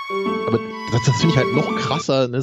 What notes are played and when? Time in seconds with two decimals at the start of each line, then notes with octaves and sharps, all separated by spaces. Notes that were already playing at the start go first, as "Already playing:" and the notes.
Already playing: C#6
0.10 G3
0.26 A3
0.74 B5
1.22 A3 C#6
1.37 G3
1.54 A3
1.69 A3 D6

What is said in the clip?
Aber das, das finde ich halt noch krasser, ne?